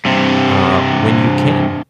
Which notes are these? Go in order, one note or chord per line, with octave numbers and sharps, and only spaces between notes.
G2 C3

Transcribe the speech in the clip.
uh, when you came?